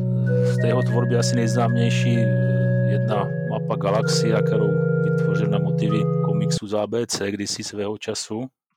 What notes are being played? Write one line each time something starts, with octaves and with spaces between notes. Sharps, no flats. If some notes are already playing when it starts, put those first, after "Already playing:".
Already playing: B2 F#3
B4
D#5
C#5
C#5
C#5
C#5
C#3 E3
A#4
G#4